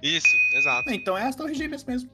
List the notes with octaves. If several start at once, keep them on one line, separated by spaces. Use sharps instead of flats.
D#7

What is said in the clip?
Isso, exato. Então é as Torres Gêmeas mesmo.